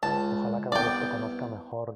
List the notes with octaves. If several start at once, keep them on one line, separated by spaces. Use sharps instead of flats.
C#2 A5
C2 B3 D5 G5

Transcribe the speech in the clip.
ojalá cada vez te conozca mejor,